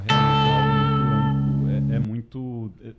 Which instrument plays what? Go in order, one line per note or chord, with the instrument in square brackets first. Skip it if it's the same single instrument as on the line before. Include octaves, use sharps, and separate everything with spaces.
[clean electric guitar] C#2 [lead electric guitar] A4